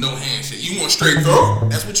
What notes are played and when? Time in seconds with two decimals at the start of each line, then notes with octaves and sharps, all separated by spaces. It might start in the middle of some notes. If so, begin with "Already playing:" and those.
Already playing: C#3
1.01 D#3
1.17 D#3
1.22 D3
1.42 G#2
1.62 A2